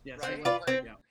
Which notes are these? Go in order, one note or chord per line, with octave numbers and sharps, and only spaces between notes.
C4
F4 B4 D5
C4